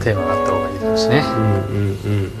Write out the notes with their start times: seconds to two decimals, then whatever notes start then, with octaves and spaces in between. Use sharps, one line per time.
0.16 B3 D4 G#4 C#5
0.81 A3 C#4
1.19 G#1 C#2 C4 E4 G4 E5